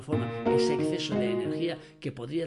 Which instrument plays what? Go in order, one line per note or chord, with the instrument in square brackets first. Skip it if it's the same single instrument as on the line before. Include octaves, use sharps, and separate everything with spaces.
[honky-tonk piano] A#2
A#3 F#4 A#4
D#3
G#3 F#4
D#3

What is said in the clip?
forma ese exceso de energía que podría